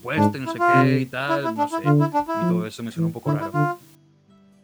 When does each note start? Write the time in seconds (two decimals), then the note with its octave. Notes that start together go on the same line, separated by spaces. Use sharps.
0.17 G#2 D4
0.46 E4
0.59 F4
0.74 C3
1.29 E4
1.44 E4
1.58 D4
1.72 E4
1.85 D3 F4
2.00 E4
2.14 D4
2.28 E4
2.42 F3
2.98 E3
3.26 D3 E4
3.40 E4
3.54 D3 F4